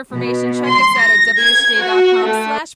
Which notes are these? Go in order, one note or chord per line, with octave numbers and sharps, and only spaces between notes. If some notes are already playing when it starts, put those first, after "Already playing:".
B2
C6
A#6
G#6
F#4
A3